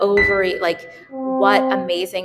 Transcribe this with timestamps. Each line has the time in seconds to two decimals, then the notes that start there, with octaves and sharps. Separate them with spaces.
0.17 B6
1.12 C4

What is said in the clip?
ovary, like what amazing